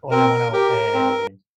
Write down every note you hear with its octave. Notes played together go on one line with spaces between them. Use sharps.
C4 A#4
G4 A#4
C4